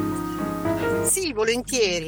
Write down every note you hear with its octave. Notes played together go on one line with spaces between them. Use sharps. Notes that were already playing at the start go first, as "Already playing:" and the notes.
Already playing: G#2 F3 G#3 C#4 D#4
G#2
F3 G#3 C#4
G#2 E4
A#4
F3 G#3